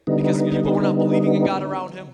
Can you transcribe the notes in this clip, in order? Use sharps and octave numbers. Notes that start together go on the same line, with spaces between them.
D3 G3 B3 D#4